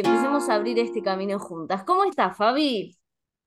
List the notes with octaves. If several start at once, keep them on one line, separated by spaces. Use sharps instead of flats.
A#3 C#4 F4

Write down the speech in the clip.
empecemos a abrir este camino juntas. ¿Cómo estás, Fabi?